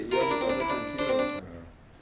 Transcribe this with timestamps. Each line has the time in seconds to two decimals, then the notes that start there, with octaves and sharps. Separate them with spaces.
0.12 F4 A#4
0.21 E4
0.31 D4
0.41 C4
0.49 D4
0.60 E4
0.70 D4
0.98 D4 C5
1.09 C4
1.19 D4